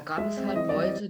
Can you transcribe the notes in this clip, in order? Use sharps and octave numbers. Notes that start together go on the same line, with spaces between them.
G#3 E5
C4
E5
E3 D#5
D5
G3
D#5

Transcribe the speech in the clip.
gab es halt Leute,